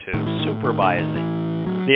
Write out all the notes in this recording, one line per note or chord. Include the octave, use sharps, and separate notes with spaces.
A2 D#3
E3
D#3
D#3
D3
D#3
E3
F#3